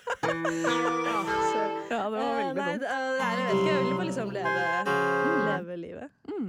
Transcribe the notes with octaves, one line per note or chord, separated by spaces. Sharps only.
E3
A#3 B3 D6
G3 A4
C5
F#3 A#3 C6
C2 C#3 G3
C5 G#5 C6
C#3 F3 C#4 F#4 G#4 C5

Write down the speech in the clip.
Ah, søren. Ja, det var Eh, veldig nei, dumt. Nei, eh, jeg vet ikke. Jeg ville bare liksom leve, Mm. leve livet.